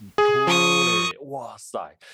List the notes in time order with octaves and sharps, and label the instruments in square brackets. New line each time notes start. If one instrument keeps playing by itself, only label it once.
[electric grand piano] G#4
[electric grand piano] F3 [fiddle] C#6 D#6